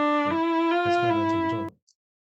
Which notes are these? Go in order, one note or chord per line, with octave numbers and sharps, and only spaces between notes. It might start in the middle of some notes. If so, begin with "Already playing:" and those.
Already playing: D4
E4
F4
E4